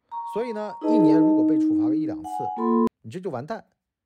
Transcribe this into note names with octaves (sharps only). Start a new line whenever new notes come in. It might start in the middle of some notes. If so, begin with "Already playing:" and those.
A#5 C#6
D#4 E4 G#4 B4 D#5 A5
D#4
F#5 G#5
A#3 F4 A4 B5 C6